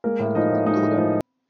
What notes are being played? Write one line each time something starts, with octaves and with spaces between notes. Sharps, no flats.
G#3 A#3 A#4
A2
F3 D#4 D#5
A2
G#3 D#4 D#5
A2
F3